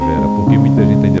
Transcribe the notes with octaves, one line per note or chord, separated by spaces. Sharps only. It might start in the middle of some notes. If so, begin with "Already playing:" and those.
Already playing: C4 A#5
G#3
C#3
G#3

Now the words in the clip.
Vera, porque muita gente ainda